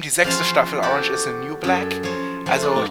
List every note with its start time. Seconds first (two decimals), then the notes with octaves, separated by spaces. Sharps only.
0.23 E2 F3 C#4 F4 F5
0.82 F#4 G4 A4 D5
1.64 F#2 A4
2.03 F3 C#5
2.46 F3 A3
2.62 D4